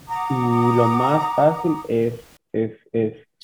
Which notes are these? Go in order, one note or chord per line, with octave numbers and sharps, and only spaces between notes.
F#5 A#5 D6 D#6